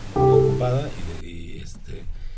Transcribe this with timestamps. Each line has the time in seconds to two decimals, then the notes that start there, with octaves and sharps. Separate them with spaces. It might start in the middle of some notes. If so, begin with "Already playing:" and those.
0.16 C2 G4
0.32 A4